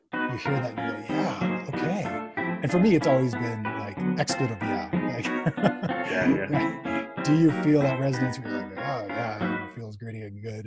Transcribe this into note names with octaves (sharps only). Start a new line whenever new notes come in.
B3 D#4 F#4 B4
G#3 C4 F4 A#4
A#3 C#4 F4 A#4
D#3 G3 C4 D#4
F#3 A#3 D#4 G#4 C5
E3 G3 B3 D#4 F#4
A3 D4 F4 A4
F3 A3 C4 E4 G4
A3 D4 F4 G#4
A#3 C#4 E4 A4 C#5
B3 E4 A4
A3 C#4 E4 G4 B4
D3 F#3 B3
C4 F4 A4 C5
G3 B3 D#4 G4 A#4
F3 G#3 B3 D#4 G#4
B3 D#4 F#4 A#4 C#5
B3 D4 F4
C4 F4 A4 C#5
C#3 E3 G#3
C#3 E3 A3 C4 E4
A#3 C#4 E4 G#4
G3 C4 E4 G4 C5
F#3 A#3 D#4 G4 A#4
C4 E4 A4 C5
B3 D#4 G4 B4
G3 B3 D#4
C4 F4 A#4 C#5
A3 C#4 F4 A#4
F#3 A#3 D#4 F#4 B4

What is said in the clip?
you hear that and you go yeah okay. And for me it's always been like expletive yeah like yeah, yeah. do you feel that resonance where you're like oh yeah it feels gritty and good